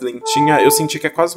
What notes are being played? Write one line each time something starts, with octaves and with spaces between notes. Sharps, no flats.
A4